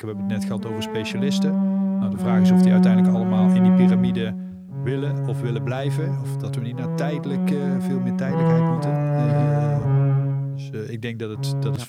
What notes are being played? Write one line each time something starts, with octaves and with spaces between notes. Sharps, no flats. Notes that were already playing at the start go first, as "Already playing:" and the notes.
G3
A3
G3
F#3
F#3
C#3
C#3
C#3
E3
F#3
E3
D3
C#3
C#3